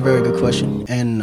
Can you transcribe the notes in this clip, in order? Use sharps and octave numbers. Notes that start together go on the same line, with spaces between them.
F2 G3 A#4
C#2 G#2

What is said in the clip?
very good question, and